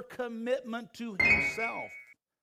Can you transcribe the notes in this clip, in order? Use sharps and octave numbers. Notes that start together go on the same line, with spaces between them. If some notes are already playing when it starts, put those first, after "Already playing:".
C7
D#7
C#7